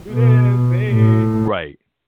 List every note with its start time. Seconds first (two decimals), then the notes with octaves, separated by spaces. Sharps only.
0.10 B2
0.89 A2